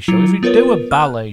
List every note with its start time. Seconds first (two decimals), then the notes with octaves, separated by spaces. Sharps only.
0.08 F#3 E4 F4 C#7 F7
0.43 B3 F4 A#4 B4 C#5
0.91 F6 F#6